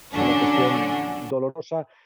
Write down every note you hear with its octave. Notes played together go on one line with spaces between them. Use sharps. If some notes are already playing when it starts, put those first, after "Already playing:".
D3 F#3 C#4 D4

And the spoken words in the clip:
Es una cuestión dolorosa